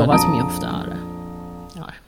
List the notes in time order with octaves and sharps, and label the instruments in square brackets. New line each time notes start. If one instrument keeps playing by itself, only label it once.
[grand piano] A#1 F2 A5 A#5 D#6 D7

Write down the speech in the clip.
اوقات میفته آره. آره.